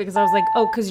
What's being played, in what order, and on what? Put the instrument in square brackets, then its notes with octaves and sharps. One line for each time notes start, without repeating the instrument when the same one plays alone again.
[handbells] A5